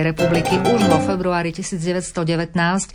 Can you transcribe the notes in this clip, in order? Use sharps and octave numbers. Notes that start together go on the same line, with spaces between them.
E2 C3 F#3 C5 E5
D#5 F#5
G5
E2 C3 F#3 F#5 A5
E5 G5
G2 F#3 C4 E5 G5
E5 G5